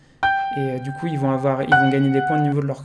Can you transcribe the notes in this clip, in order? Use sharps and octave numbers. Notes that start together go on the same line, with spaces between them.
G5 G6
F#5 F#6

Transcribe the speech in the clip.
Et du coup, ils vont, avoir, ils vont gagner des points au niveau de leurs